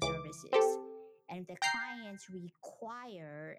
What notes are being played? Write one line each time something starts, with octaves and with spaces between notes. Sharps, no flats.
C#2 E3 D6
C4 G4 A4
G5 A#5 G6 C7